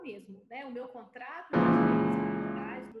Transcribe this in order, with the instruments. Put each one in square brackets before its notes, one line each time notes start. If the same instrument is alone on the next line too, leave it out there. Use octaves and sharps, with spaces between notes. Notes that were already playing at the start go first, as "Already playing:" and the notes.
[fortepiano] C#2 A#2 C#3 E3 F3